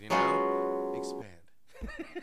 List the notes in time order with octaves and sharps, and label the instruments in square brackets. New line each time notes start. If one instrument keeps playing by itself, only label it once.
[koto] F#3 G#3 B3 C#4 F4 F#4